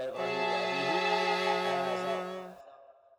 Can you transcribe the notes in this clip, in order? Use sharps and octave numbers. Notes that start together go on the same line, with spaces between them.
F#3 G#4 E5 A5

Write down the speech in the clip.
إبراهيم لأبيه آزر